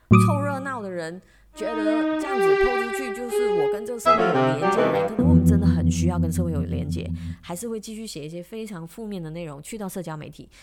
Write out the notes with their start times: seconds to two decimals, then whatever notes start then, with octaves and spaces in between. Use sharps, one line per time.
0.11 A2 F#3 D6 D#6
1.57 D#4
2.24 G4
3.29 G#4
4.06 E2 G#4 E5
4.18 F3 F#3 A3 C#4 F4
4.34 C3
4.62 F#3 G3 D4 G4
4.76 C3 D#3 E3 A3 B3
4.92 G2
5.19 F2 E3 F3 B3